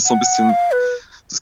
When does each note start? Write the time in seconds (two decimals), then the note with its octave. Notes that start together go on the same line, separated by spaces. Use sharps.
0.06 F#5
0.50 F5
0.72 B4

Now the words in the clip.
so ein bisschen das